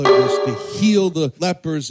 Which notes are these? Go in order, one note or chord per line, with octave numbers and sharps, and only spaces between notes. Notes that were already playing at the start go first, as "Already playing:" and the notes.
G4 G#4 D5